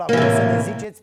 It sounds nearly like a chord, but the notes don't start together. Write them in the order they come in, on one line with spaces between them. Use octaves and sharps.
A#3 E3 C3 A2